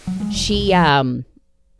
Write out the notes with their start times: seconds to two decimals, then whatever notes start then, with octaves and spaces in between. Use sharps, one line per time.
0.07 F#3
0.20 G#3
0.34 E1
0.54 B1
0.68 F3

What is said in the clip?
She um,